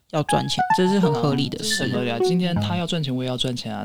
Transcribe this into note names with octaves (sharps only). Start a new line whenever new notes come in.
G#5
F#5
A5
A#4
B2
A6
G#3
F#4
G#2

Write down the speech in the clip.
要赚钱，这是很合理的事。很合理啊！今天他要赚钱，我也要赚钱啊！